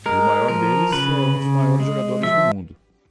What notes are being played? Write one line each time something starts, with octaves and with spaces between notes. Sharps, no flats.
G#3 A#4
F3 A#4
C#3 B4
C#3
G#3
F3 E5